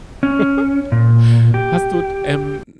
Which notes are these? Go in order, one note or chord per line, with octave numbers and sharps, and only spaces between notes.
C#4
A#2
G4